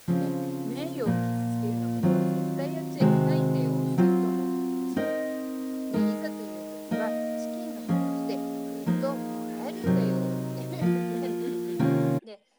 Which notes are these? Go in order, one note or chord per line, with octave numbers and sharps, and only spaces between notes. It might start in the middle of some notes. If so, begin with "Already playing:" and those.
C#3 F3 C4
A#2 F3 A#3
D#3 F#3 C4 F4
C3 D#3 G#3 C4 F#4
F#3 C4 F4
C4 D#4 A#4 D#5
G#3 D#4 A#4
A#3 D#4 A#4 D#5
F3 A#3 C#4 G#4 D#5
F3 A#3 D#4 G#4
C3 F#3 C4 D#4 A#4
F3 A#3 F4
C3 D#3 A#3 C#4 F4